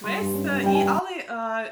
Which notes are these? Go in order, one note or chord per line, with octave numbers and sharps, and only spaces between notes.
G3 C6
G2
C#4
G2
G3 G5
G#5